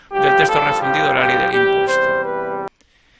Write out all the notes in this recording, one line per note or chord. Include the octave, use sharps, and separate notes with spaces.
A1 G2 F3 G4
A4
G4
G4
E2 C3 G3 G4
C5
B4